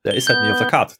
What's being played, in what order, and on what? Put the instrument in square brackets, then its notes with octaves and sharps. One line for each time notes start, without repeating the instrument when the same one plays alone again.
[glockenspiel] G7
[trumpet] B3 [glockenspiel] G6
[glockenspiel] G7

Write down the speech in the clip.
Der ist halt nicht auf der Karte.